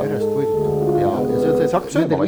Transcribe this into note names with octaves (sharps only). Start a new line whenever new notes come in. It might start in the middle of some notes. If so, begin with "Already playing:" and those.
Already playing: G#2 G#3
A4
D2 D3 G#3
F4
D2 C3 G#3 B3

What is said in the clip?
järjest võiduta ja, ja, ja see on see, et nendel